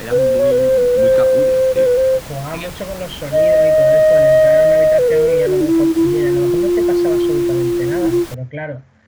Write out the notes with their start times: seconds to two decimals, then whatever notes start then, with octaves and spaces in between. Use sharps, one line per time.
0.11 B4
0.19 C5
0.39 C#5
0.51 B4
0.59 C5
0.78 B4
0.97 C5
1.76 C5
1.86 B4
1.97 C5
3.33 D#5
4.99 B4
5.08 A#4
5.28 B4
5.47 F#4
5.61 D#4
5.67 E4
5.95 E4
6.06 F4
8.02 E4
8.11 F4